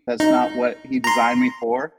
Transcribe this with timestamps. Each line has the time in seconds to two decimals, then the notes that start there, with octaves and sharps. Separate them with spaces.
0.20 D#4
1.04 A#5 C6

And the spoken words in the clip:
That's not what he designed me for.